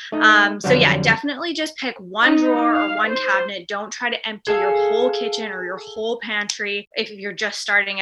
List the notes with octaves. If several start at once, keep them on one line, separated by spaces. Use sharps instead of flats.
A3 D#4
F2 D3 F#3 G3
D#4
F5
C5
G#4 A4 E5 F5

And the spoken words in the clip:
Um, so yeah definitely just pick one drawer or one cabinet. Don't try to empty your whole kitchen or your whole pantry if you're just starting